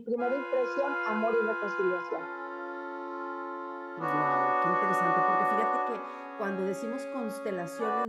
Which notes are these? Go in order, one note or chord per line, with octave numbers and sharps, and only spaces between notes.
F4 B4 F5 G#5
C#4 F4 A4
B3 D4 F#4 C#5
C#4 G#4 C#5 G#5
F#4 B4 D5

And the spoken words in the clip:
primera impresión? Amor y reconciliación. Wow, qué interesante, porque fíjate que cuando decimos constelaciones